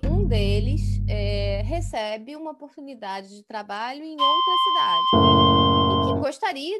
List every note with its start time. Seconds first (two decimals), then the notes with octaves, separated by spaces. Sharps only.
0.03 F#1 G2
4.19 C6
5.13 F#1 A2